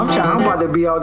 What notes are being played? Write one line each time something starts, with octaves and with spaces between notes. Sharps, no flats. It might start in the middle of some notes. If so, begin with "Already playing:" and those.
Already playing: F3
E3 G3 C4 E4
E3
G#3 C4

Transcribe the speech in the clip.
I'm trying. I'm about to be out